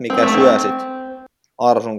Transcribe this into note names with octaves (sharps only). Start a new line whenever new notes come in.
C4
A3
C4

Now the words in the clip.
mikä syö sit Arsun